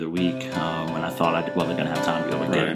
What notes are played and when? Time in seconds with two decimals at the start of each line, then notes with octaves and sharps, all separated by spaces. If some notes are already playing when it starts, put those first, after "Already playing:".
0.17 C3
0.52 G3 D4
0.88 C3
1.23 G3 D4
1.60 C3
1.95 G3 D4
2.31 C3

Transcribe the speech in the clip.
the week um, when I thought I wasn't going to have time to be able to Right.